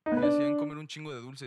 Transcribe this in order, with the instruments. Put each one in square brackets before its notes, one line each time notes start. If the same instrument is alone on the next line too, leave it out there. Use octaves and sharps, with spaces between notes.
[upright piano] D#4
B3
B4
D4